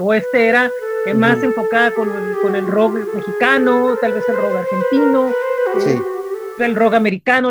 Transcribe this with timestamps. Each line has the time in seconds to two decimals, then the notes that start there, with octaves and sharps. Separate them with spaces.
0.19 B4
0.80 A4
1.96 G4
2.03 G#4
2.34 G4
2.50 F#4
2.65 F4
2.88 G4
2.95 G#4
3.07 A4
3.16 G#4
3.58 A4
3.88 A#4
3.96 C5
4.03 B4
4.19 B4
4.34 C5
4.50 C5
4.66 C5
4.81 B4
4.96 A#4
5.27 B4
5.42 C5
5.58 B4
5.66 F#4
5.72 G4
5.88 F#4
6.04 F#4
6.14 G4
6.24 G4
6.34 A4
6.61 G#4
6.65 A4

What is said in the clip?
oeste era eh, Uh más -huh. enfocada con el, con el rock mexicano, tal vez el rock argentino, eh, Sí. El rock americano,